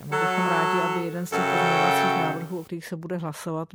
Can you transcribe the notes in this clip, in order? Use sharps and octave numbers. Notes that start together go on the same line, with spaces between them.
F#3 A4
F#2 C#3 F#3 A4 G5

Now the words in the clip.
A my bychom rádi, aby jeden z těch pozměňovacích návrhů, o kterých se bude hlasovat,